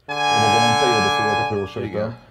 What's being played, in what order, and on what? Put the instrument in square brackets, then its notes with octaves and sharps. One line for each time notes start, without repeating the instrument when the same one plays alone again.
[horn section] D3 G#5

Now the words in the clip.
abba gondolom te írod a szövegeket, ha jól sejtem,